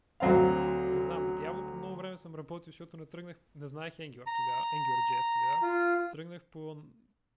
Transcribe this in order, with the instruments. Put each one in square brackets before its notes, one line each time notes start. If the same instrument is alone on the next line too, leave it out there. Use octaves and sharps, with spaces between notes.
[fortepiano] D2 F#3 C4 F5
[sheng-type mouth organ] A#5
F4